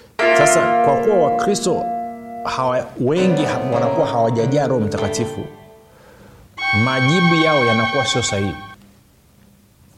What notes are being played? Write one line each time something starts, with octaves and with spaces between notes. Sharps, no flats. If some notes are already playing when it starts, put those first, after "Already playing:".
A#3 F4 E5
F#3 G3 B3 C4 B4 D5
A3 B3 C4
C#3 E4 A#4
D3
A3 G4 G5 B5 C6
G5 C#6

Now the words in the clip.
sasa kwa kuwa wakristo hawa, wengi wanakuwa hawajajaa roho mtakatifu. Majibu yao yanakuwa sio sahihi.